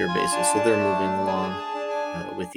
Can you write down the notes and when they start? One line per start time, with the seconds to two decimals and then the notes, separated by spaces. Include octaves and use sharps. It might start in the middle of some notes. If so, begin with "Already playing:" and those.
Already playing: G#5
0.08 F4
0.32 D4 A5
0.55 D4
0.79 A3
1.03 D4
1.27 G#4 G#5
1.35 A5
1.42 G#5
1.51 G#4
1.58 A5
1.74 D4
1.90 G#5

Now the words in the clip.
your bases, so they're moving along uh, with